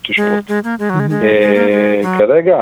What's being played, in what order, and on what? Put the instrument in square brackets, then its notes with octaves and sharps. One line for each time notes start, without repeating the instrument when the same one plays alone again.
[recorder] G#3
G#3
A#3
G#3
F#3
G#3
G#3
G#3
A#3
G#3
F#3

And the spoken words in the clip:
תשובות. Mm-hmm. אה, כרגע